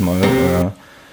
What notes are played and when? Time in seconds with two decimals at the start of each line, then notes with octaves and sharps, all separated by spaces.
0.23 C3